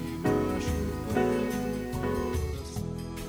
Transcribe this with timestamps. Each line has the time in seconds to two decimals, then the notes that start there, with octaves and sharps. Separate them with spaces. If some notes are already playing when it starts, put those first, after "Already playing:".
Already playing: C#3 B3
0.23 C#3 G#3 B3 D#4 F#4
1.13 G#3 B3 F#4
2.03 G#3 B3 F#4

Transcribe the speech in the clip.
machucando